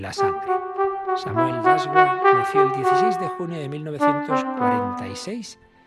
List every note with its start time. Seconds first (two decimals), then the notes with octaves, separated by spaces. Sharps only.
0.19 G4
0.48 F#4
0.78 G4
1.07 F#4
1.36 E4
1.65 F#4
1.95 F#4
2.24 G4
2.54 G4
2.83 F#4
4.01 D4
4.30 C4
4.59 B3